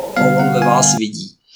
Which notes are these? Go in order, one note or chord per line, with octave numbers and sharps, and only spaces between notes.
D3 G3 B3 F5
F#5
G#5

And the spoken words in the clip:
on ve vás vidí.